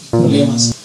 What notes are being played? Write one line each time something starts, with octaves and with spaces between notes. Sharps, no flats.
A#2
A2
A#2